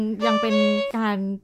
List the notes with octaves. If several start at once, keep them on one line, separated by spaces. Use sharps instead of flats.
D5
C#5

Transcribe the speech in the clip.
ยังเป็นการ